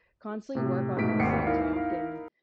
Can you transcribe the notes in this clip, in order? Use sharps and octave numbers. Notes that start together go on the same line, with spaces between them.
A2 C3
G#2 B2 A3 B6 D7
G#1 D#2 F#5 G5 C7 C#7
D#4 E4 A#4 F5